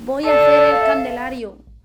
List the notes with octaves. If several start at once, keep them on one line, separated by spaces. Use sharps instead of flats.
A4 D5
F5
E5
F5